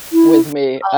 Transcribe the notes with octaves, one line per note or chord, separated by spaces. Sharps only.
E4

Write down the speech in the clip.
with me oh.